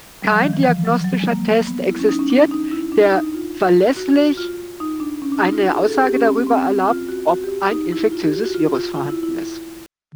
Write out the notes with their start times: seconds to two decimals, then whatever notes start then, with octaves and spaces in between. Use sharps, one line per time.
0.22 G3
0.32 F3
0.43 D#3
0.53 E3
0.63 F3
0.85 F#3
1.04 F#3
1.20 G#3
1.32 A#3
1.67 B3
1.88 E4
1.99 C#4
2.09 D#4
2.19 C#4
2.30 D4
2.51 D#4
2.71 E4
2.92 D4
3.13 D#4
3.34 F4
3.97 F#4
4.17 F#4
4.37 F4
4.80 D#4
5.00 D4
5.22 C#4
5.32 D4
5.42 D#4
5.53 F4
5.62 F#4
5.73 G#4
5.84 A4
5.94 G#4
6.04 G4
6.14 C#4
6.25 C4
6.47 C4
6.88 F4
7.09 F#4
7.29 F#4
7.44 G4
7.71 D#4
7.92 E4
8.12 F4
8.24 G4
8.33 F#4
8.44 F#4
8.54 F4
8.74 F4
8.96 F4
9.09 E4
9.23 E4